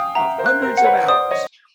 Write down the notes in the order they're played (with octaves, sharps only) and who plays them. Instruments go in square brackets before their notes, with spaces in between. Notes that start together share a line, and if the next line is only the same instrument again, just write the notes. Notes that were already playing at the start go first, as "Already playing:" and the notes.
Already playing: [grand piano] F5 G5 G#5 [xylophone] D#6
[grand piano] E5 F#5 [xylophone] A#5
[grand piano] A#4 C5
[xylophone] F#6
[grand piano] A#4 C5
[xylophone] F#5
[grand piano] B4 C#5
[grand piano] C5 D5 [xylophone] D#6
[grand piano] C#5 D#5